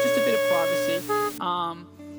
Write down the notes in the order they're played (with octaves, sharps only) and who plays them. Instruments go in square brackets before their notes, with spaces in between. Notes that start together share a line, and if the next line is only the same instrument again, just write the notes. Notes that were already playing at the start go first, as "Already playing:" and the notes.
Already playing: [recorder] C#5
G#4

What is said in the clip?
just a bit of privacy. Um,